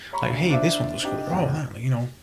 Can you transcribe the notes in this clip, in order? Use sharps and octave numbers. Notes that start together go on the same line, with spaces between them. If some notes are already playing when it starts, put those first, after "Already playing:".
C#5 A#5 B5 C#6
D2
D4 F4 C5 D5 E5
C4 D4 D#4 G4
A1 E2 F4 G5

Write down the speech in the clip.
like, hey, this one looks cool. Oh, that, like, you know,